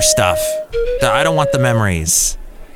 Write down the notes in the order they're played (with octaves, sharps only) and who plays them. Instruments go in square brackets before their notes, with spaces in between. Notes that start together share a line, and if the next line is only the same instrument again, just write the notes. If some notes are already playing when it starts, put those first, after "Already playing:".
Already playing: [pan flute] D#5
A#4
B4
C#5